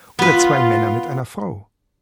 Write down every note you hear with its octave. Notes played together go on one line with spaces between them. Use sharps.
B3 F4 B4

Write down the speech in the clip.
oder zwei Männer mit einer Frau?